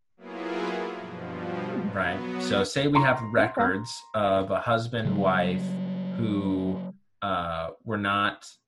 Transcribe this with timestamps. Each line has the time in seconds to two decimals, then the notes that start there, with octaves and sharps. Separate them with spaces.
0.17 F#3 A#3 B3 E4 F4 G#4
0.95 G2 B2 F3
1.75 F#3 B3
2.95 A#5 C6 C#6
5.05 C#3 F#3 G3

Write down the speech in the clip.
Hmm. Right? So say we have records of a husband wife who uh, were not